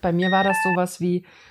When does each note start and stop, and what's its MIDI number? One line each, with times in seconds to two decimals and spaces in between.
0.22 0.48 94
0.50 0.75 81